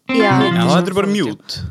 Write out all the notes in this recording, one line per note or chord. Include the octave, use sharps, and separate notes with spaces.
C4
F4
C3
F4
F3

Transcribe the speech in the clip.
Já. Já, þetta er bara mute.